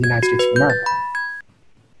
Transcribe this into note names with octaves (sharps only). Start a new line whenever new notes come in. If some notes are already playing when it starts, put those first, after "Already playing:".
G#6
F#4
B4
G6
A6
B5
G#6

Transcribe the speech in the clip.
the United States of America.